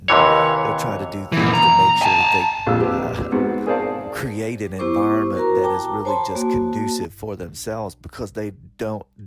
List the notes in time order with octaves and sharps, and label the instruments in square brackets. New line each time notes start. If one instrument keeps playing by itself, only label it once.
[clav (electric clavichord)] D#2 C3 E3 C#5
[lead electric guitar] A#2 E3
A#5
G#5 A5
[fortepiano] A#1 F2 F3 G#3 E6
C4 G4 B4
G#2 B3 C4 F#4
G#4 A#4 C5 D5 F5 A5
[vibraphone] B3 E4 G4 C5 C#6 D6
F#4 A#4 A#5
G5 A5 A#5 D6
C5 C#5 G#5 A5 B5 C6
A#3 F#4 A5